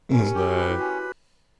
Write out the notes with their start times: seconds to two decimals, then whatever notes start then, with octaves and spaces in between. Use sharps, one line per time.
0.11 C#4 A#4
0.20 G4
0.35 G4
0.49 F#4
0.58 B4
0.69 E4
0.79 C#4 F#4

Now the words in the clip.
Mm. Så det